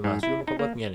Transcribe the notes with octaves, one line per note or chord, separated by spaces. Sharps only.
G#2
E4
D#4
A#3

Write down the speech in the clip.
محصول مکاپات میگن